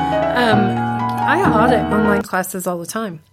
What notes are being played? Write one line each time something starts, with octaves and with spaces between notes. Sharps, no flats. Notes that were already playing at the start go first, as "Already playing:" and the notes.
Already playing: D#2 C#3 E3 F#5 G#5
D#5
E5
A#2 A#3 F#5
G#5
B5
G#5
A#5
E2 D#3 A#3 G#5
E5
F#5
A#4
A#4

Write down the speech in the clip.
Um, I audit online classes all the time.